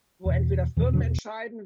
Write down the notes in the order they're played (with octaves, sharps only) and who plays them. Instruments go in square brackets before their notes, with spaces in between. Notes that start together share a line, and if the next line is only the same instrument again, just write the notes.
[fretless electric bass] E2 B2
E2 E3
B2
D3 F#3